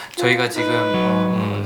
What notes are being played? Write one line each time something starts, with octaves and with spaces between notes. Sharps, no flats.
F4
D#4 B4
F#3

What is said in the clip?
저희가 지금 어, 어, 음.